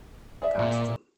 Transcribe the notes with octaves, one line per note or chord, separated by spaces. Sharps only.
G#4 D5 E5
A#2